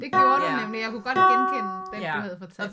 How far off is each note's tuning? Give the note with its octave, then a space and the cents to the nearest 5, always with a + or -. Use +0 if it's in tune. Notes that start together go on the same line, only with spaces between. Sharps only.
F#4 +20
F#4 +30